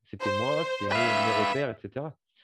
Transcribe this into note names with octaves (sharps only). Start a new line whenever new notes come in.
C5
B4 E5 F5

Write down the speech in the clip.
C'était moi, c'était mes, mes repères, etc.